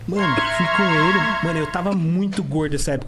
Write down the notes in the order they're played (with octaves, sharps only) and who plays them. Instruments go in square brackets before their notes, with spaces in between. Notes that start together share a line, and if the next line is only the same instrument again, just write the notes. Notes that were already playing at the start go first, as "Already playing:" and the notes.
[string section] E5 A#5 C6 C#6 F6 G#6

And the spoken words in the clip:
Mano, fui com ele. Mano, eu tava muito gordo nessa época.